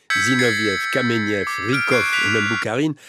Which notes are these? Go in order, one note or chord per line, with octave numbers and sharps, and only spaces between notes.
E6 G6 G#6 B6 C#7
G#6 A6 C7 C#7
D6
F6 D7
C#6 F#6 G#6 C7 D7
F#6 B6 F7